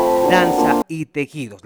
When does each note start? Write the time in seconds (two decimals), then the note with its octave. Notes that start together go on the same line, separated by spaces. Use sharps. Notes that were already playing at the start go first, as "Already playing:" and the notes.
Already playing: F3 A3 C4 F4 B5
0.23 F#3 A#3 D4
0.57 A#3 D4 F4